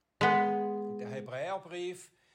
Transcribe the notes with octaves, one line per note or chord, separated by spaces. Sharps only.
G#3 B3